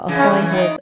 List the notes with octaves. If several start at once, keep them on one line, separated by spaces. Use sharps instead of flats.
C#3 E3
C#4
E3
D#3